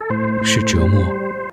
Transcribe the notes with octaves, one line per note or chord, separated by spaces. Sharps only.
A4
A2 C5
A2
G3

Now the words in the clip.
是折磨，